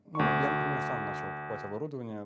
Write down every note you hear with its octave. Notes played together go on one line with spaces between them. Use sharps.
D2 C#6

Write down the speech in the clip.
Ну, я, например, сам начал покупать оборудование.